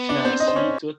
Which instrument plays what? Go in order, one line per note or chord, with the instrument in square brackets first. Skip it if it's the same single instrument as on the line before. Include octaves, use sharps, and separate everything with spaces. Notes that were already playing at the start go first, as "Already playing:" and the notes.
Already playing: [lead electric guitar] B3
[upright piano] D4 D5
C4 C5
D#4 D#5
C5
C#4 C#5